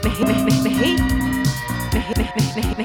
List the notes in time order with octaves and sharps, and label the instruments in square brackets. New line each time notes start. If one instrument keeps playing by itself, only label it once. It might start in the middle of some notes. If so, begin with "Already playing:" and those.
[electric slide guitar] G3 C4 D#4 E5